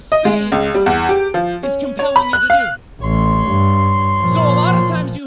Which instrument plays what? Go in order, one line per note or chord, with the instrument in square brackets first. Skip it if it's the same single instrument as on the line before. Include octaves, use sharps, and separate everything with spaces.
[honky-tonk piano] D#5
G#3
C#2
G3
E2
G4
F3
C#4
C#5
B5
F#6
F5
[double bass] A1 [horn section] C#5 C6
[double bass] G2
A#2 F3